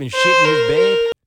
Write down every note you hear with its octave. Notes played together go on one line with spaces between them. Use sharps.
C5
A#4
A#4